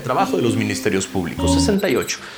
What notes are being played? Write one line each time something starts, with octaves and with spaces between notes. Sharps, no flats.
C4
E2 C#4 A#5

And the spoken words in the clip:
trabajo de los ministerios públicos. 68,